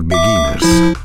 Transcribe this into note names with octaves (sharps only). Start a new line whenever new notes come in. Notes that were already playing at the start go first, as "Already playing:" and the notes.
E5 D6
F3 E4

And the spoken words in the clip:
Beginners?